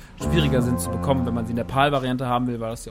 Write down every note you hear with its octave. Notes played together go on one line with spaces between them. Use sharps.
D2
F2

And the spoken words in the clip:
schwieriger sind zu bekommen, wenn man sie in der PAL-Variante haben will, weil das die